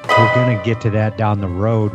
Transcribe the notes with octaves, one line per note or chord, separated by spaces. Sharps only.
B4 D#5 B5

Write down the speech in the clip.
we're going to get to that down the road.